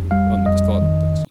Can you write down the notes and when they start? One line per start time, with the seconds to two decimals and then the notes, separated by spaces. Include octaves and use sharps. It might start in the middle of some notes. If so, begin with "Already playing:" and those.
Already playing: F2
0.11 G3 F5
0.46 F2 D#5
0.82 D#3